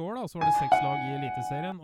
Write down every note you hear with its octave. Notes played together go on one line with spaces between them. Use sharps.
G#5
F#5